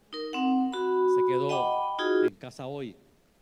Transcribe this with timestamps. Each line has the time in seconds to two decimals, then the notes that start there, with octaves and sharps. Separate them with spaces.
0.13 D#4 A#4
0.33 C4 F#5
0.73 F#4 B5
1.49 D#5 F#5 G5 B5 D6
1.99 D#4 F4 F#4 G#4